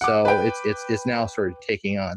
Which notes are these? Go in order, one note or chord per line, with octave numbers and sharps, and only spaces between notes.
F#5 D6
B4 G5